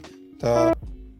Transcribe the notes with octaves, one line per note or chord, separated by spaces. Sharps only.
E4